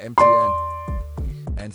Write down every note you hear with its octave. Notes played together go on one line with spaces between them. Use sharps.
D5 C6